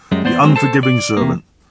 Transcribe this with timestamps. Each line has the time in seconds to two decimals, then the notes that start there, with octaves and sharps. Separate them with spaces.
0.12 F#2 G3 G#3
0.24 E2 B3 C5 D5 C6
0.42 D#3 F#3 G#3 C4
0.56 A4 C5 A5
0.83 D5
1.17 C3 A#3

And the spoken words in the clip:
The unforgiving servant,